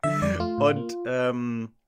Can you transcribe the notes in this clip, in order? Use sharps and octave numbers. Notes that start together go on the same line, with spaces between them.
D3 E5
F2 D5
A3 F4
A2
A#3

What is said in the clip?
und ähm,